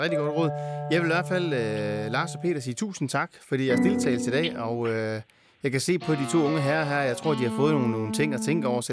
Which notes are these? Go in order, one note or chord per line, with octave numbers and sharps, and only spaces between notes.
D3 D5
F#2 B3 B6
A#3 F4
G4 C#5
A3